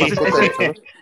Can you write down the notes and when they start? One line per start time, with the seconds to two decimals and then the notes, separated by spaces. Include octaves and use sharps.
0.17 C#5
0.24 B4
0.32 C6
0.40 C5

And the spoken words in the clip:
mascota de